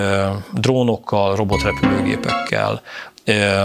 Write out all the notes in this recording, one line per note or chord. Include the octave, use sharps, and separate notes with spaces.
C#2 B5 C#7
E3 A#3 C4 B4 C#5
C#5 F5 C#6 E6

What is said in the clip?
drónokkal, robotrepülőgépekkel,